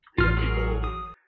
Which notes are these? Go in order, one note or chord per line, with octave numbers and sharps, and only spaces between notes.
A1 F4 F6
F#3 G#4 A#4
D#6